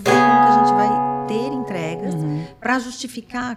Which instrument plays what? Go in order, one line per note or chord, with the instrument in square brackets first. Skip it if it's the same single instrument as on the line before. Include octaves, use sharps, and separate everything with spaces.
[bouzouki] C#3 B3 G#4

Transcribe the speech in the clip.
ver como que a gente vai ter entregas Uhum. para justificar,